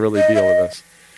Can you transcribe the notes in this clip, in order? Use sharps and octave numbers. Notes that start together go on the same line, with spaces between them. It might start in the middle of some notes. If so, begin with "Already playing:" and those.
D#5
E5
D#5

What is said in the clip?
really deal with this.